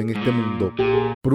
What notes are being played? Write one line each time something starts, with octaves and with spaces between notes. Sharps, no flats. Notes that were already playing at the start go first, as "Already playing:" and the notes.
Already playing: G#4
G#2
A#2
A#2 G4
G#4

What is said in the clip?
en este mundo por